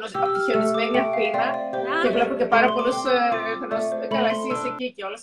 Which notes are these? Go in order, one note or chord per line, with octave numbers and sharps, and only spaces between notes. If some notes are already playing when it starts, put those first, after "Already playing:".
G4 E6
E6
F6
A3 E6
D6
A3 G5
F5
E5
C4 D5
D5
G4 C5
E5
A3 D5
A3 C6
C6
D6
C4
E6
F4 D6
A3 D5
C5
A3 B5
C6
D4 E6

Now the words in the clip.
από τη χιονισμένη Αθήνα. Και βλέπω και πάρα πολλούς ε, Καλά, εσύ είσαι εκεί και όλα.